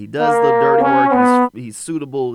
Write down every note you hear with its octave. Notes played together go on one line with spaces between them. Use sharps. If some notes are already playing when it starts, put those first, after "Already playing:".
A#3
C#4
B3